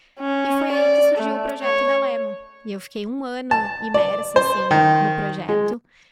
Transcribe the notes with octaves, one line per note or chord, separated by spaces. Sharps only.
C#4
D5
A3
C#5
A5
D5
C5
D#3
G#3